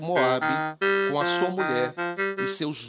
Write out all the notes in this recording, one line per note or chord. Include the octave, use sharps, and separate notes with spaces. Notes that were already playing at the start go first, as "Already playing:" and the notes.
C3
D#3
G3
F3
D#3
F3
G3
G3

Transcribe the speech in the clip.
Moabe com a sua mulher e seus